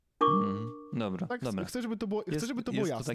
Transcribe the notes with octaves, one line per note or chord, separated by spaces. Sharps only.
D4 A#4 C#6 D6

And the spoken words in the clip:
Mm, dobra, tak, dobra. Chcę, żeby to było, jest, chcę, żeby to było jest jasne.